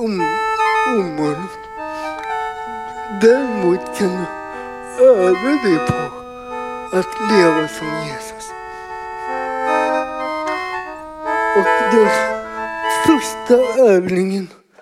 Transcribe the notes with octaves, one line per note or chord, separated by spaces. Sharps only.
A4 E6
A4 D#6
C6
D#6
C4
D#6
A4
D#4 A5
G5
A4
F#5
A4
A4
B3 A5
D#4
G4
B3
F#4
D#6
F#4 C6
B3 D#6
B3
A4
A4
E6
E4 D#6
B5
A3
C6
A4
F#4
A4
C4
D#4 D#6
D#6
D#4
C6
F#4 C6
A5
D#4
E4 A4
A4 B4
A3 C5
E5
E4
A5
A4 B5
A3
A3 C6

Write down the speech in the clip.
om, omöjligt. Däremot kan du öva dig på att leva som Jesus. Och den första övningen